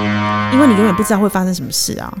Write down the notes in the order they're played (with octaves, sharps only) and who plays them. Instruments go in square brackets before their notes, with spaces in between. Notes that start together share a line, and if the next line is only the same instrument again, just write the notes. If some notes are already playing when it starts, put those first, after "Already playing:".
Already playing: [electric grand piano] G#2